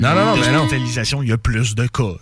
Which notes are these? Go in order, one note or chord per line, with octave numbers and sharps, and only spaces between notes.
D#4 B5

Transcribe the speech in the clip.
Non, non, non, mais non. D'hospitalisation, il y a plus de cas.